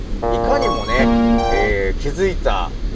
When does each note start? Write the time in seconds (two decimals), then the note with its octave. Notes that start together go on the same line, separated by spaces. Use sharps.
0.22 A#2
0.62 C#6
0.99 A#2 A#3
1.38 G5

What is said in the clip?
いかにもね、えー、気づいた